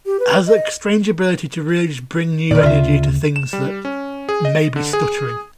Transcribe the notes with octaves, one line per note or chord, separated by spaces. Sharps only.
G4
B4
D#5
A#2 D#3 B4 D5
D2 C#3 F4 E5
E7
G3
C#4
G#4
D#5
D3
G#4